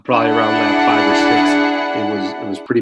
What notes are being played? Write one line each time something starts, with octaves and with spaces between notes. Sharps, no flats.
D4 E4 G#4 F#5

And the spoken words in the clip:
probably around lap five or six. It was it was pretty